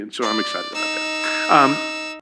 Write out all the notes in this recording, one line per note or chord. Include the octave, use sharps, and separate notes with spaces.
D5
D#4 E6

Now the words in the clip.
And so I'm excited about that. Um,